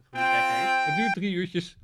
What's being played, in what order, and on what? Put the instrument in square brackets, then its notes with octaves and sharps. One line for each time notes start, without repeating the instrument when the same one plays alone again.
[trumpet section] C4 F4 G5